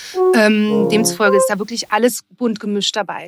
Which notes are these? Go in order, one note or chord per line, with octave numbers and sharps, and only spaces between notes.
F#4
C#3 F3 A#4
C5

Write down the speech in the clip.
Ähm, demzufolge ist da wirklich alles bunt gemischt dabei.